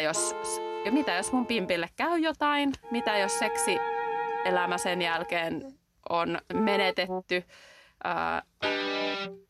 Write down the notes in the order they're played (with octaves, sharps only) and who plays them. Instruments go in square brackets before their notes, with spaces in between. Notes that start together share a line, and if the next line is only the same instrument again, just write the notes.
[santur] G#3 F4 [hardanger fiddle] A4
[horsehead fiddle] A#4 G#5
[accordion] A4
F#3
[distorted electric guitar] G3 [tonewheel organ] D4 B4 [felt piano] G4 [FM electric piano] D#5 G#5 B5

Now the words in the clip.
jos, ja mitä jos mun pimpille käy jotain, mitä jos seksi elämä sen jälkeen on menetetty. Ää,